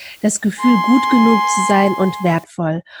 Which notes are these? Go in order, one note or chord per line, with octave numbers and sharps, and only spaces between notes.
G#5 C6